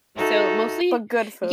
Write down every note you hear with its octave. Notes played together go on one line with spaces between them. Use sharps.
D#4 F#4 A4 E5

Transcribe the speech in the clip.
So mostly but good food.